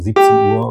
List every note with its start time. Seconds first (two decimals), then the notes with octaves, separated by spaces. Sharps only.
0.16 G4